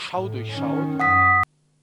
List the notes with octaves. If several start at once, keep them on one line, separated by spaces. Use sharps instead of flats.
A2
D#3 C#4
F#2 F#5 D#6 B6